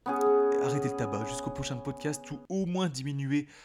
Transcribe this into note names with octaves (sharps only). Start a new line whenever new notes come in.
B3 C#4 G#4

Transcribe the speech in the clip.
Arrêtez le tabac jusqu'au prochain podcast ou au moins diminuer